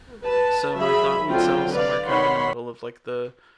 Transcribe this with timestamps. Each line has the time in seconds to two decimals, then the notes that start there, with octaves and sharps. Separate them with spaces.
0.23 B4 A5
0.76 F#3 G#4 E5 B5
1.28 D3 F#3 C4 F4 G5
1.73 B4 D5 F5
2.07 D#3 C#5 F#5 B5 C6